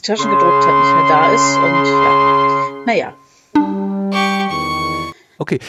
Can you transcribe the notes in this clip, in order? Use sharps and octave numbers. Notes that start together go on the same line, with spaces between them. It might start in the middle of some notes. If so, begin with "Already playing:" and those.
C#3 C6
G3 D4
G4 C#6
E2 D#3 C#6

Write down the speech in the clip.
Taschen gedruckt hat, nicht mehr da ist und ja. Naja, Okay,